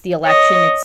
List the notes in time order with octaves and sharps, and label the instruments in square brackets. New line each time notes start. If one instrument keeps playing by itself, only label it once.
[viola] C#5 D#5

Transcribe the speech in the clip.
the election, it's